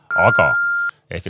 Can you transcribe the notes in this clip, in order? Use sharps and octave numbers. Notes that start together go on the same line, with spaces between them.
F6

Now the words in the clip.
aga ehk